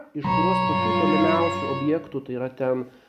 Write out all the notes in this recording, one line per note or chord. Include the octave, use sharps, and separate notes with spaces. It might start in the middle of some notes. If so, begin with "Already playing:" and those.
B2 F#3 C#5 A#5 B5
G2 F4